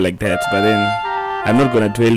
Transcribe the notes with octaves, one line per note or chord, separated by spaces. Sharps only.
D5
D#5 F5
A5
G5
A5
G4 A#5
A5
A5
F4 F5
F5
D#5
A5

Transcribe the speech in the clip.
like that, but then I'm not gonna dwell